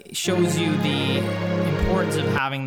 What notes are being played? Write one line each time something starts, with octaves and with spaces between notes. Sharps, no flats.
G#2 F3 G#3 F4
G#4
A#4
C#5
C#5
A#4
A#4